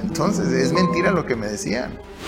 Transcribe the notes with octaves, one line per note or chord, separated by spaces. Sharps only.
E3
F2
E3
B3
F2 C6
F2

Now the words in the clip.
Entonces, es mentira lo que me decían.